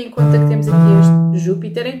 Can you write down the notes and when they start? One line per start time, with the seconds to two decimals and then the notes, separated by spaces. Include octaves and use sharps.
0.19 D3
0.69 E3